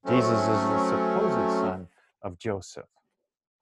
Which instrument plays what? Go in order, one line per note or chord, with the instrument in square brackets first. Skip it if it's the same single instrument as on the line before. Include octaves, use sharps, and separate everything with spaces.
[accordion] F#3 A3 C4 C#4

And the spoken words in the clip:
Jesus is the supposed son of Joseph.